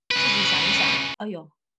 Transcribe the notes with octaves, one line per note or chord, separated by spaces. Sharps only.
C#3 B4